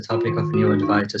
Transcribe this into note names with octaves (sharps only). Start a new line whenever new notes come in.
F4
D#3
F#4
D4
D#4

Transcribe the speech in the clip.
topic of Neo-Advaita